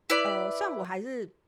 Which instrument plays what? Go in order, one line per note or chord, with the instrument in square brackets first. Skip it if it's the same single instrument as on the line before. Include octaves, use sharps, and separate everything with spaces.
[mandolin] E4 B4 D5